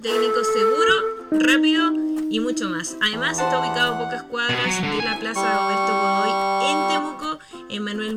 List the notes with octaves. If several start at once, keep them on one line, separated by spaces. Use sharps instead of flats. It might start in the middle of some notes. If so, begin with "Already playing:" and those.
A4
D#4
E2
C5 F#5 A5
B2
F#3
D3
G#5
G3 C#6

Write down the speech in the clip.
técnico seguro, rápido y mucho más. Además está ubicado a pocas cuadras de la Plaza Roberto Godoy en Temuco, en Manuel